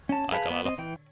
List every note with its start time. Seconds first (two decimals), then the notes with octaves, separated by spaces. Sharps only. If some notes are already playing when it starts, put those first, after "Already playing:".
0.09 C#4 A5
0.32 G#4 B4 F5 A5 B5
0.50 B3
0.65 C4 D#5
0.78 E3 G5